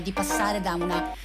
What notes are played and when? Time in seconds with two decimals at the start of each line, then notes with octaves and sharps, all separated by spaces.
0.17 D4
0.29 F#3 A#3 D#4
0.81 D4
0.92 F#3 A#3 D#4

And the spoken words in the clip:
di passare da una,